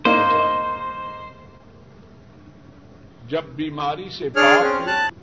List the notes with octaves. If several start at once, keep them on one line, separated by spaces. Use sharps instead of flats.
A#3 D#4 C5 D#5
D4 G#4 C#5 F6
C4 C#4
A5 F#6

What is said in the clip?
ہو جائے گا۔ جب بیماری سے پاک ہوئی،